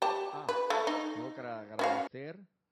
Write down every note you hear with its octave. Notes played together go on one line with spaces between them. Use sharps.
G4 A5
B4
A3
D#4
C#4 F#4 F5